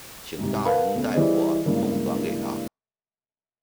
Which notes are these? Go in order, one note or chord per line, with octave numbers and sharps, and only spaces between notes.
C2 G#2 C3
A#4 B4 F5 F#5 A5 B5
E1 C#3 A3
E3 G3 E4 G#4 C5 D#5
G2 C#3 E3 G#3 A#3 E4